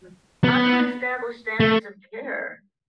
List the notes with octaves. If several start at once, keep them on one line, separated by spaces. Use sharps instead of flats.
B3
A3